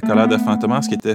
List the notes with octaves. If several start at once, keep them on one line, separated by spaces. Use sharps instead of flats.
A3
B3
B3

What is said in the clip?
colère de Fantomas qui était